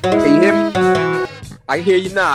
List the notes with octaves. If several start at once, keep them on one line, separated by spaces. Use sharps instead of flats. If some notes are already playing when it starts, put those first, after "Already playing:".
F#3
G#3 E4
F#3 F#4
E3